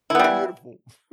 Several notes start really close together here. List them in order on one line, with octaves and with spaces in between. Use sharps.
E4 B3 G3 E3